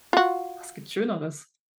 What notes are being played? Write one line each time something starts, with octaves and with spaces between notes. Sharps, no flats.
F4 F#4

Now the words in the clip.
was gibt Schöneres?